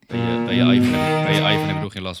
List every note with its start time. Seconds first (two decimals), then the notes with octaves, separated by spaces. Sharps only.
0.10 A#2
0.50 B2
0.90 D#3
1.31 D#3